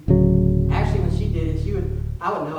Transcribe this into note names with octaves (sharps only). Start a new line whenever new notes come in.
D1 C#3 F#3